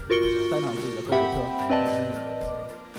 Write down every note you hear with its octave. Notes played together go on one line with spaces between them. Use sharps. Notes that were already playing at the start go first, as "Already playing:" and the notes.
F4 F#4 A#4 C#6 C#7 G7
C4 G4 E5 F#5 G5 B5
C4 B4 D5 D#5 A5